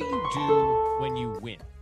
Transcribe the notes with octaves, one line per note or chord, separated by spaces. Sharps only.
B4
C6
C#6
A5
A4